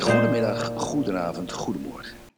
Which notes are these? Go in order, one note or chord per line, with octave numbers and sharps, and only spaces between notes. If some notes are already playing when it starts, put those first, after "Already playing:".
A#2 D#4 C5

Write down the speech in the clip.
Goedemiddag, goedenavond, goedemorgen.